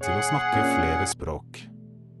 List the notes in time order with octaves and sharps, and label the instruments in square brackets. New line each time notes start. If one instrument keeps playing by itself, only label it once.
[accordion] G#4 F#5 [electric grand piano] C#5
[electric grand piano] A#2 C#4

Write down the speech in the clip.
til å snakke flere språk.